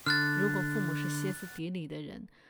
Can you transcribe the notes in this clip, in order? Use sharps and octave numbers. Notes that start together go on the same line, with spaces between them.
D3 F6 F#6 A6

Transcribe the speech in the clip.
如果父母是歇斯底里的人，